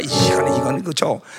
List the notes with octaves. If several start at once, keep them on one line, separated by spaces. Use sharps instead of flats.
F#2 C#4 A4 D5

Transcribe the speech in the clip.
이거는 이거는 그죠.